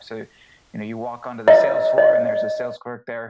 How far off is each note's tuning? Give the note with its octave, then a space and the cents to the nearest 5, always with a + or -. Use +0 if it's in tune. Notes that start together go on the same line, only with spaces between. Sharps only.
D#5 +20
D#5 -5